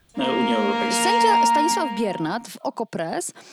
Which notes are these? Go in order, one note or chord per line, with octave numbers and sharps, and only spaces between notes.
A#3 A#4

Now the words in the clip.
Unii Europejskiej. Sędzia Stanisław Biernat w Okopres